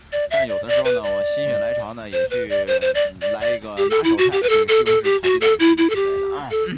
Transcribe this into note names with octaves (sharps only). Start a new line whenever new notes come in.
D5
E5
D5
D5
B4
D5
C5
B4
D5
C5
C5
D5
D5
D5
G4
A4
E4
F#4
G4
B4
A4
A4
A4
G4
F#4
A4
E4
E4
A4
G4
A4